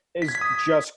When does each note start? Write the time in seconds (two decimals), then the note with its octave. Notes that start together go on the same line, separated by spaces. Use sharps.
0.22 B6
0.28 G#6
0.35 B6
0.41 D#6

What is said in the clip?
is just